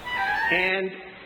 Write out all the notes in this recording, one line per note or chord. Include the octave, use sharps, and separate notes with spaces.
B5
G5
G#5
A5
A#5